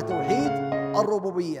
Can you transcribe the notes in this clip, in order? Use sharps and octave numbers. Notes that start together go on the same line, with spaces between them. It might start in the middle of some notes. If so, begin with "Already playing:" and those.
Already playing: A2 A3
F#5
C#3
F#5
F#5
C#3 F5
C#3 D#5